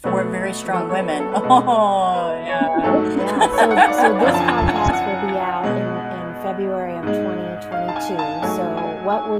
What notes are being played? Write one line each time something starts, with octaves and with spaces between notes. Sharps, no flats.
B2 F#3 A3 B4
A4
C#5
B4
A4
B4
B2 G#3 A4
B4
C#5
G#2 F#3 A3 A4
B4
B4
C#5
F#5
F5
D5
B4
C#5
D5
F#2 D3 F3 F5
A5
G#5
A5
F#5
G#5
F#5
B2 G#3
G#2 G#3
F5
A5
G#5
A5
G#2 F#3 A3 G#5
G#5
G#5